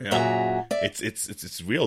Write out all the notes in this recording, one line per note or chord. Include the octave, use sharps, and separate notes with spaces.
F#2 A#2 F#4 G#4 E5 A#5
D5 E5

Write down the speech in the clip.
Yeah. right? It's, it's it's it's real.